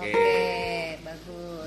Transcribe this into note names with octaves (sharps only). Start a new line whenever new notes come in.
A#4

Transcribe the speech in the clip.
Oke, bagus.